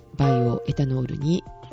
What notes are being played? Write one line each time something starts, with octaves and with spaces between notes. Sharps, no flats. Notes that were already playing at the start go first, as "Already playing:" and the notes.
A#4 F5 D6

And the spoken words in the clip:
バイオエタノールに